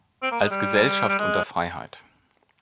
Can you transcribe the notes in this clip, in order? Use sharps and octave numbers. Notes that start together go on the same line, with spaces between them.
C4
A#3
G#3
G3
G3
G#3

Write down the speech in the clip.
als Gesellschaft unter Freiheit?